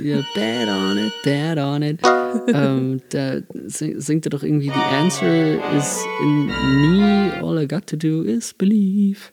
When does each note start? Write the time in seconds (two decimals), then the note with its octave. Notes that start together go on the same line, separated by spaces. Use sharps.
0.12 A#4 F#6
2.04 B3 F#4 D#5 F5
4.70 C#3 F#4 D#5 F#5 A#5 D6
5.16 G4 C#5 E5 F#5
5.58 F#3 G#3 B3 D4 C5 F#5
5.94 A4 B4 B5 C#6
6.47 B1 D3 B5 F6 A#6
6.97 F4 G4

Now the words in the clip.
Ja, bad on it, bad on it. ähm, da sing- singt er doch irgendwie, the answer is in me, all I got to do is believe.